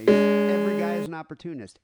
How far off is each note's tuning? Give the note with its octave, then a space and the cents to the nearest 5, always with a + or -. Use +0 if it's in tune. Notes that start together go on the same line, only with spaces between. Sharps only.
G#3 -15 C#4 +45